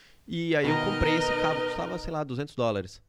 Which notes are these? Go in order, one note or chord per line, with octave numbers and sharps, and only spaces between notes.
B2 D#3 D#4 A#4 B4 D#5 F6